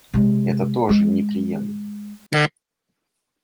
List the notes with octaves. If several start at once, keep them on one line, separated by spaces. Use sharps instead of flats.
C3 G#3
G#3